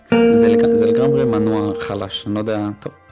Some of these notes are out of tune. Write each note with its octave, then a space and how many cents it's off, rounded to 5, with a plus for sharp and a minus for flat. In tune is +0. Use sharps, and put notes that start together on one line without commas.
A#3 -5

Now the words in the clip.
זה לג- זה לגמרי מנוע חלש, אני לא יודע, טוב,